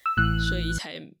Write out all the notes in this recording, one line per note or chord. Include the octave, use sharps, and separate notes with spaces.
E6
A1 A2 E3 F#6